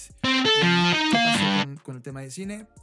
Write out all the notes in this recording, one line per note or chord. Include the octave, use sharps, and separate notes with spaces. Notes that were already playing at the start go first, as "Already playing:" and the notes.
C4
A4
F3
D#4
A#3 F5
G2